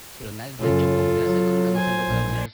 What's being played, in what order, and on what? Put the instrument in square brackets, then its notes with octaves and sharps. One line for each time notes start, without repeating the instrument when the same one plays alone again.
[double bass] F#2 C#3 [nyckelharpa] F4 A4
[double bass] F#3
[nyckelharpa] C5 G#5
[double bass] A#1